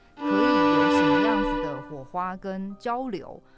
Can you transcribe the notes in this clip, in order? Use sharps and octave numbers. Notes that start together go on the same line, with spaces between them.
D4 B4